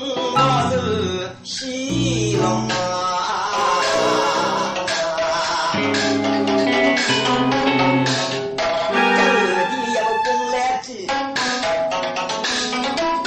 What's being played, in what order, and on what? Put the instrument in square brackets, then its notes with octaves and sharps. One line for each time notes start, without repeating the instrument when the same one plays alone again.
[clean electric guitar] E4 G4 B4
[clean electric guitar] C#2 C#3 A#3 [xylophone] G#5 E6 F7
[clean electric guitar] F#2 B2 F3
[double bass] B1 [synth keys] F#3 D#4 E4 [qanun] D6
[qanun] D3 A3
[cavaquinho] G#4 C5 [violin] C#5
[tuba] B1
C2
[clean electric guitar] G#2 G#3 [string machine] C#4 G4
[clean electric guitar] B3
[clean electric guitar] C3 B4 [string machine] C4 G#4
[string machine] C3 C4 [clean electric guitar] C#4 F#4 A4
[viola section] G3 B3 G4 A#4 G#5 A#5
A5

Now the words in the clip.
我是西龙啊，的也不公来记，